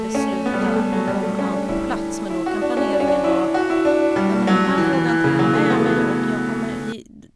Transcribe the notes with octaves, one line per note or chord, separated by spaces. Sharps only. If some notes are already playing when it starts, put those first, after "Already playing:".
Already playing: A3
C#4
B3
G3
A3
A3
F#3
G3
A3
C#4
D4
E4
E4
F#4
D4
C#4
D4
C#4
D4
E4
F#4
E4
D4
G3
F#3
E3
E3
E3
C#3
F#3
A3
B3
A3
B3